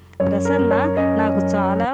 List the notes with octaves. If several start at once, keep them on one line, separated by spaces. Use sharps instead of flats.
F#2 C#5
A#4
F#2
C#5
C#4 D#5
F#3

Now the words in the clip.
ప్రసన్న నాకు చాలా